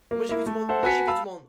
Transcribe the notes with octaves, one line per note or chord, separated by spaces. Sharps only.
A#3
A#3 E4
A3
A4 C5 E5 F#5
F#4 B4 G#5 A5 B6 C#7
F5 A5 B5 E6